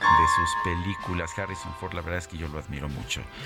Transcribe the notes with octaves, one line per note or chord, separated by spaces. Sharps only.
A#5 C6 C#6 G#6 A6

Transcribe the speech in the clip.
de sus películas. Harrison Ford, la verdad es que yo lo admiro mucho.